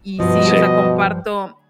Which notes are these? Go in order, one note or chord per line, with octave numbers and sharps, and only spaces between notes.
G2 B2 F3 D#5